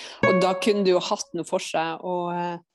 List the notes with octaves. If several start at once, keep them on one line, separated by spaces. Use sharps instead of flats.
C#5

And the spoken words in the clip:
Og da kunne det jo hatt noe for seg å uh,